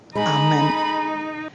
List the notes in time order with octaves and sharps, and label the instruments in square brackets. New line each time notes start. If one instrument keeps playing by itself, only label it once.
[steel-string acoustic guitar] G#3 [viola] D#4 [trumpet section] A4 A#5 [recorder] B5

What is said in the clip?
Amen.